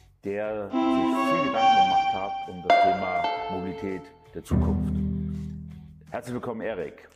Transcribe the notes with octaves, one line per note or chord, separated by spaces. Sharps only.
C4 E4
C#5
G5
F5
A4
D#2 B2 G3